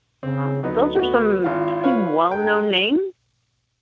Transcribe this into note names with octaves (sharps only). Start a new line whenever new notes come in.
C#3 C4
D2 F#3 B3 D#4
B3 F#4
G#1 E4 F4 F5
B4 C#5 F5
G2 A4 G5 A#5